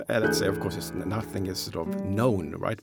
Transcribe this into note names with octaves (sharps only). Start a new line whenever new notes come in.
D2 E3 G#4 A4 F#6 G6
G3